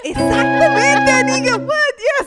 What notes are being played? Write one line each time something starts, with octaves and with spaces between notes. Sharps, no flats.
C3 C4 E4 C#5 G#5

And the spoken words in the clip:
Exactamente, amiga. What?